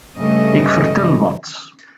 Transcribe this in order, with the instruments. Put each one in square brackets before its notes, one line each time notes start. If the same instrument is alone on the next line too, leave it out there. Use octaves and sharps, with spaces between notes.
[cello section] G2 C#3 A3 D#5